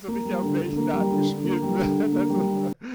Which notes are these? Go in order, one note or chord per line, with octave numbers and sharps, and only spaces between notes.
A#3
G3
D3
D3
A#3
G3
D3
D3
A#3
G3
D3
D3
A#3
G3
D3